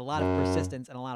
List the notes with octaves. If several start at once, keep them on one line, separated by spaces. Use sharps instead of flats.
F#2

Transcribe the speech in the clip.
lot of persistence and a lot